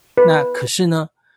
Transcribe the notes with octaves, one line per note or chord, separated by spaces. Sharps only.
B4